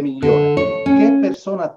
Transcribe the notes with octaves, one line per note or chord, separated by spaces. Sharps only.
D3
C#5
C#4